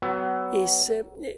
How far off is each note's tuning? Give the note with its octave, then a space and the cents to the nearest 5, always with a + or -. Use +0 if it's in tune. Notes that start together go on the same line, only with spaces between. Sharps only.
F#3 +30 B3 +20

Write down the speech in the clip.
es, eh,